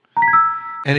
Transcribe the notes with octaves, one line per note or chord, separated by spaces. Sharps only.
A#5
B6
G#6
E6